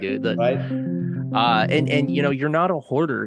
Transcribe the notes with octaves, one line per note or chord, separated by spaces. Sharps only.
C4
F3
C3
C3
C4
F3
C3
C3
C4
F3
C3
C3
C4
F3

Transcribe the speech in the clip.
dude. The, right. Uh, and and you know, you're not a hoarder.